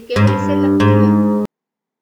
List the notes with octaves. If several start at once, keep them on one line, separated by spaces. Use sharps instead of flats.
G#2
G2
G#2